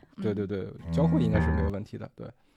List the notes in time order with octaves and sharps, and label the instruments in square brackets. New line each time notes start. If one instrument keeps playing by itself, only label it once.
[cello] E2
[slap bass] D#2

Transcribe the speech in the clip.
嗯对对对，教会应该是没有问题的，对，